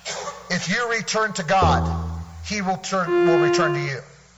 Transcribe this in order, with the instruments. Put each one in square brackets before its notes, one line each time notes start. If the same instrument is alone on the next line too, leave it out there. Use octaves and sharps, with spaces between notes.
[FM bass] E2
[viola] F4